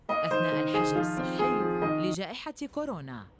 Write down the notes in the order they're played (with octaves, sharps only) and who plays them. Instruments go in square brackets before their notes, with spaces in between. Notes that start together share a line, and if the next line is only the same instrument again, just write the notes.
[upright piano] A#3 D#5
D#3 C5
D#3
D#3 G#4
F3 F4
C4
C4 G#4
F3
D#3 D#5